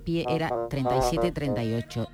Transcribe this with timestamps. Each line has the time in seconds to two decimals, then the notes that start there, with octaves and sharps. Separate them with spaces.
0.25 B2
0.50 B2
0.55 A#2
0.85 B2
0.94 C3
1.03 B2
1.16 A#2
1.46 G#2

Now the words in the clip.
pie era 37-38